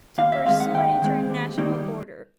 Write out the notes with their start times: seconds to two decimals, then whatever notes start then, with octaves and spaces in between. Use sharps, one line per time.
0.18 D#2 F5
0.32 E5
0.46 D#3 G#3 C4 F5
0.60 F#5
0.74 D#2 G5
1.02 D#3 G#3 C4
1.30 D#2
1.58 D#3 G3 A#3 D#4